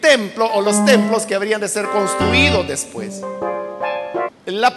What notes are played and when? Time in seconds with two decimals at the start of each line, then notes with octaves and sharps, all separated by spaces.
0.48 A5
0.63 G#3 G#4
0.93 E5
1.83 C4 G4 A4 D5
2.20 F2 F3 C#4 D4 F#4
2.98 G3
3.23 C5
3.42 F4 G#4 C5 D5
3.80 C5 D5 F5 G#5 A5
4.14 F4 F#4 A#4 D5 E5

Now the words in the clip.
templo o los templos que habrían de ser construidos después. La